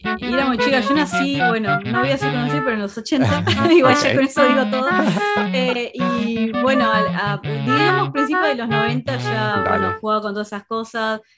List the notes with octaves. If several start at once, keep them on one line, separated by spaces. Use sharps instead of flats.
A3 F#4
B3
F4
B3
A3 B4
A3
G#3
C#5
F#3
F#3 F5
D3
F3 F#5
D3 F5
B2
F#4
C#3
D3 G#4
A4
F3 D4
G#3
A3 C#4
D4
B3 D4
A3
G#3
A3
F4
G#3 F#4
G#4
G#3
F#3
F#3 C#5
G#3
A3
B3 D5
A3
D5
A3 C#5
F#3
F3
D3
D3
C#3
B2 A4
C#3 G#4
F#4
A4
F#4
G#4
D3 G#4
D3
B2
G#4
A4